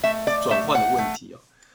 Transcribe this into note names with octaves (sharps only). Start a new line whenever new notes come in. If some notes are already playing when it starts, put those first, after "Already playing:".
A3 E5
D5
A3 E5
F#5
A3